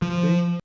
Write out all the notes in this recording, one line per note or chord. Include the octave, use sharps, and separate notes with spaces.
F3